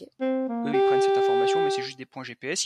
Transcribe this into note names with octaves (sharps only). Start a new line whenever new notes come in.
C4
A#3
G4